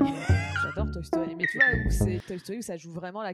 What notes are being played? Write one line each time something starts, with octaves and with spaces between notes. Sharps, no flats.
C#4
F#2
F6
D2
E4
A#6
A6
B1
G#1
G#2